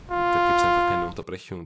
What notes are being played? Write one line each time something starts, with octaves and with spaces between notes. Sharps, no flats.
F4